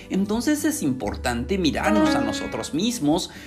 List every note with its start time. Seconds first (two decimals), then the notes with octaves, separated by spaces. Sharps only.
1.85 D#4
1.95 D#4
2.06 C#4